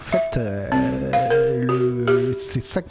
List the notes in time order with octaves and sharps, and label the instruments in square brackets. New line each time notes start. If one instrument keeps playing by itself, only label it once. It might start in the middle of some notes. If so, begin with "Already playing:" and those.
[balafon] E5
C4
F5
A#4
F#4
G4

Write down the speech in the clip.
fait, euh, c'est ça que